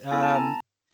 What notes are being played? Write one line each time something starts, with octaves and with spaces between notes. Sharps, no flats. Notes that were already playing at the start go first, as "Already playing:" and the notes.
B3 E4 A4 G#5
A5
A#5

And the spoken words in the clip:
Um,